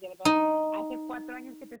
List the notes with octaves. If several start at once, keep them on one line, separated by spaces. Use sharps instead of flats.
D#4